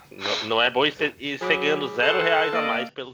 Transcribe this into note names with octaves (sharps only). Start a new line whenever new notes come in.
F#3 G#4 B5 D6
G3 A4 C5 F#5
A#3 D5 D#5 F5